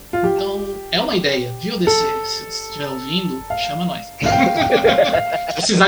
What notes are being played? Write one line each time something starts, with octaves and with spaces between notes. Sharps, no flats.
F4
G4
A4
F5
F5
G5
G5
F5
F5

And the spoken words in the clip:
Então, é uma ideia, viu, DC? Se estiver ouvindo, chama nós. Se precisar